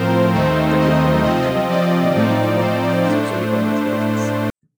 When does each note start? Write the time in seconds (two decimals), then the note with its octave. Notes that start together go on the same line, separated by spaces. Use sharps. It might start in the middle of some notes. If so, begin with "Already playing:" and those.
Already playing: A2 F3 C4 A#4 C5
0.34 D#2 D#3 A3 C4 D#4
0.80 D#5
1.24 C3 F3 C4 D#5
1.70 D5
2.14 A2 F3 C4 D#4
2.60 C5
3.05 A2 A3 D4